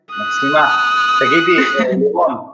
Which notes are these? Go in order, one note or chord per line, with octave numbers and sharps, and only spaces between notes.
D#6 F#6